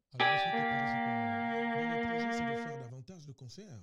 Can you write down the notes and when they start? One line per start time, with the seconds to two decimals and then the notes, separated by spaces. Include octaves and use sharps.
0.20 G4 D5 G#5
0.53 A#3